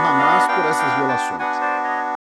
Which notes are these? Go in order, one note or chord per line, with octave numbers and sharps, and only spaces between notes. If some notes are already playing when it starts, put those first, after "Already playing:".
Already playing: B3 D4 F#4
D#5 F5
B3 D4 F#4 F5 G5
F5
F#5
F5 G5
G5 A5
B3 D4 F#4 F#5 G#5
C5 D5
C#5 D#5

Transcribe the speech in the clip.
Hamas por essas violações?